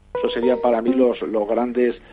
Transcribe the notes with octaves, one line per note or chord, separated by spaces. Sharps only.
B4
A#4
C4